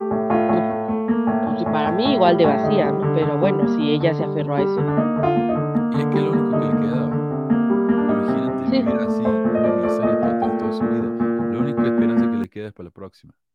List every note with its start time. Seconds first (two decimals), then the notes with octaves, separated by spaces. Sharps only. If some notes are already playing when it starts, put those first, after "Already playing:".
Already playing: A3 G4
0.11 A2
0.30 A2 F4
0.49 A2
0.69 A3
0.88 A3
1.08 A#3
1.27 A2
1.47 A2
1.66 A2
1.86 A2
2.05 A2
2.25 G3
2.44 A2
2.63 D3 D#4
2.83 G3
3.02 D3
3.22 D3
3.42 G3
3.61 A#3
3.80 D3
4.00 D3
4.19 G3
4.39 D3
4.58 G3
4.77 D3
4.88 D4
4.97 A#3 D#4
5.16 D3 D#4
5.23 F4
5.36 A#3
5.49 D#4
5.55 D3
5.75 A#3
5.94 D3
6.14 G3
6.33 A#3
6.52 D3 D#4
6.72 A#3
6.92 D3
7.11 D3
7.30 C3
7.50 A#3
7.70 G3
7.89 A#3
7.97 D4
8.08 G3 D#4
8.28 C3
8.47 C3
8.67 A#3
8.86 A3 D5
9.06 A3
9.25 A3 C5
9.44 A#2
9.55 D#5
9.64 F3 D5
9.83 A3 D5
10.02 A#2 D#5
10.22 A#2 F5
10.41 A3 G5
10.61 A3
10.80 A#2
11.00 A#2
11.20 A#2
11.39 A#2
11.59 A#2
11.77 A#2
11.98 A#3
12.17 A#3